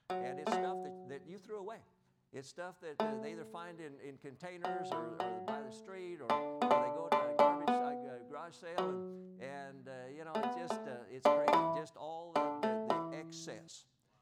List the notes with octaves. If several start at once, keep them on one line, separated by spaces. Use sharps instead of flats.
F#3
A3
F#3
A3
F#3
E3
F#3
A3
D3 D4
B3
D3 D4
D3 D4
D3 D4
B3
F#3
A3
B3
A3
D3 D4
D4
E3 E4
D3 D4
A3
E3